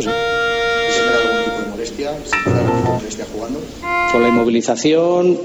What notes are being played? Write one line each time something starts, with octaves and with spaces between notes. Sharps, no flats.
A#4 F5
E6 A6 A#6 D7 E7
A#1 F#2 B2
A#2 C4 A#4 A5
F2 B2 D#5 A5
F4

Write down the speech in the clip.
sí. ¿Él tendrá algún tipo de molestia? ¿Sentirá algún tipo de molestia jugando? Con la inmovilización,